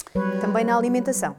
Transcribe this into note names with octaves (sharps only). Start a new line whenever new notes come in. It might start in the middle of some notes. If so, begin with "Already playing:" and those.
F#3 G3 B4 C#5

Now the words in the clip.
Também na alimentação?